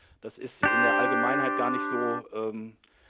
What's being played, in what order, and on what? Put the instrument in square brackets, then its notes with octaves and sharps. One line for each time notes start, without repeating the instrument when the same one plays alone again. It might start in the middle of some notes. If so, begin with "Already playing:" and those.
[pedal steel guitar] D4 G4 C5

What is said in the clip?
Das ist in der Allgemeinheit gar nicht so ähm,